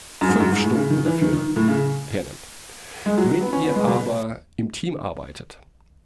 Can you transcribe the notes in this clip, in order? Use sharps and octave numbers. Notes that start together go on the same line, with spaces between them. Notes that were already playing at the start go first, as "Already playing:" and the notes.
F#2
G#2
F#2
G#2
A2
C#3
D#3
E3
D#3
D#3
A2
C#3
G#3
F#3
F#3
B3
C#4
B3
G#3
B2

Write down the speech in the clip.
fünf Stunden dafür hernimmt. Wenn ihr aber im Team arbeitet,